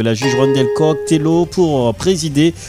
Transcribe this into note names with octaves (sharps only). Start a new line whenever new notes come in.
G#4 A#5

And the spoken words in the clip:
la juge Rondel Coq-Tello pour présider